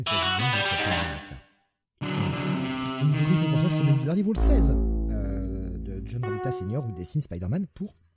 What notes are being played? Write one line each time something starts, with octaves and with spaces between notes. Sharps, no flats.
E3
F#4
B3
G3
G3
G#2
G2
D3 F#3
D3 F#3
C3
D#3
A1
F#4